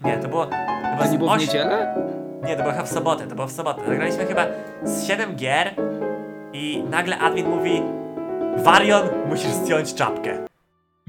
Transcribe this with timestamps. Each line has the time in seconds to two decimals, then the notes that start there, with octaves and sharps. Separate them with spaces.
0.04 C#3 F#3 A3 C#4 E4 E5 G#5
0.52 F#5 A5
0.68 G#5 C6
0.84 F#5 A5
1.00 C3 E3 G#3 D#4 E5 G#5
1.47 C#5 E5
1.63 D#5 F#5
1.79 D#5 F#5
1.95 D#3 F#3 C#4 E4
2.43 C#5 E5
2.59 D#5 F#5
2.91 C3 D#3 A3 C4
3.77 G#4
3.86 D#3 G#3 C4 E4 F#4 A4
4.03 G#4 C5
4.18 A4 C#5
4.34 C5 D#5
4.82 D#3 G#3 C#4 E4
5.77 D#3 G#3 D#4 A4 C#5
6.01 G#4 C5
6.73 A2 F#3 C4 D#4
7.21 F#4 A4
7.33 F#4 A4
7.45 E4 G#4
7.57 F#4
7.68 D#3 A3 C4 E4 G#4
8.17 E4
8.29 F#4
8.41 E4
8.53 F#4
8.64 A2 E3 G#3 C#4 C5 D#5
8.77 C5 D#5
8.88 A4 C#5
9.00 G#4 C5
9.12 E4 G#4
9.28 F#4
9.44 E4 G#4
9.60 F#3 C4 E4
10.07 E4 G#4
10.24 F#4 A4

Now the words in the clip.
Nie, to było chyba To nie było w 8... niedzielę? Nie, to było chyba w sobotę, to było w sobotę. Zagraliśmy chyba z 7 gier i nagle admin mówi Varion, musisz zdjąć czapkę.